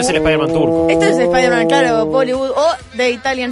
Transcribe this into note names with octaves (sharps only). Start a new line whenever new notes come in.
D#3
E3
F3
E3
D#3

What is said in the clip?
es el Spider-Man turco. Esto es Spider-Man, claro, Bollywood o The Italian